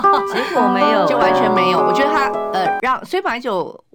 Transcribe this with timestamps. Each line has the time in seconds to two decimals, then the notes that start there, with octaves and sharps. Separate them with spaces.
0.04 G4
0.17 B5
0.56 B3
0.81 D4
1.21 F#3
1.56 D6
1.77 G#3
2.33 E5
2.65 G5